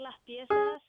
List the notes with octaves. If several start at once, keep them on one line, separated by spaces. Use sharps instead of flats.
G#4